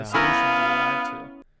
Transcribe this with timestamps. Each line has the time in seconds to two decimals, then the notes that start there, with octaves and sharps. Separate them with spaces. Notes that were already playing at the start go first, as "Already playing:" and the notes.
0.14 B3 C#4 E4 A#4 F5